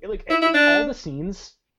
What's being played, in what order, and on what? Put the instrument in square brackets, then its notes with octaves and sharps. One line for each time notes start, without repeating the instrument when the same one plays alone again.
[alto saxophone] E4
E4
D4